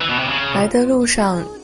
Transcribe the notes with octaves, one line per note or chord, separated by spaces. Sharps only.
E3
B2
C3
C#3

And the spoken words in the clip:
来的路上，